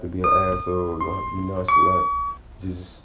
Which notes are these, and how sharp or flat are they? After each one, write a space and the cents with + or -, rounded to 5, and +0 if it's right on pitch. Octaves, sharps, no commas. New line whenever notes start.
D#6 -30
C6 +15
C#6 +40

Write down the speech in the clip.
to be an asshole. You don't have to be nonchalant. Just